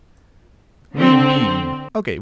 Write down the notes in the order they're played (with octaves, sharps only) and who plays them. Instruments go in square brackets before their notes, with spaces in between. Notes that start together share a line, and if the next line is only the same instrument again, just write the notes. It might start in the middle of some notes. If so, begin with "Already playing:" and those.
[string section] D3 C4